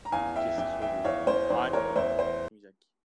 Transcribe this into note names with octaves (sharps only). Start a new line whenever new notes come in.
A#5
E2 F5 G#5
E5 G5
E3 E5 G5
E5 G5
E2 C#5 F5
C5
E3 C5
A#4 C#5
E2 C5 E5
C5